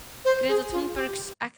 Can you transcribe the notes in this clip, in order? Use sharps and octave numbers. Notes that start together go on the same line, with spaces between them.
C5
G#4
F4
G4